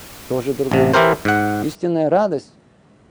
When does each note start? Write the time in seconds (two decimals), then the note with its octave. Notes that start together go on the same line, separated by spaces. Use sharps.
0.71 A1 C3
0.94 E3 E4 G4 A#4 C5
1.25 G#2 F#5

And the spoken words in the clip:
тоже другой. Истинная радость